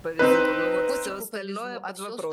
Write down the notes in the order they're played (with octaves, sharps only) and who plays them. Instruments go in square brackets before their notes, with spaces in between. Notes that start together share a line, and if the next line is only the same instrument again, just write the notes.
[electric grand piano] C4 D#4 B4